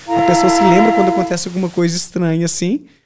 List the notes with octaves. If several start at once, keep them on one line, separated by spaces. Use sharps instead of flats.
E4 A4 F5 A#5